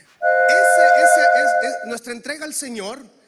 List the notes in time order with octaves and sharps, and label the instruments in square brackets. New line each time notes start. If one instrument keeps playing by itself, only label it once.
[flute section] C5 D#5 F5 F#6